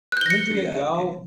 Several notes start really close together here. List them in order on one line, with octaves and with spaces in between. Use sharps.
F#6 G6 G7 A#6 C#7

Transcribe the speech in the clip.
muito Obrigado, legal,